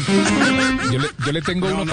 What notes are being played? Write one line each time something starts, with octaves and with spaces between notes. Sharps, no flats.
G3
D#4
G#3
C#4
C4